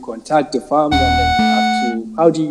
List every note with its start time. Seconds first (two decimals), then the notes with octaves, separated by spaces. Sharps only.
0.92 D#1 C#4 F#5
1.39 A3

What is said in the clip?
contact the farms and then you have to how do you